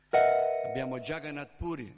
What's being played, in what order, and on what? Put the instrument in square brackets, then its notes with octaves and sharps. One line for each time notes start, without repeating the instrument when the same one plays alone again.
[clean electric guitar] A#4 B4 D#5 E5 F#5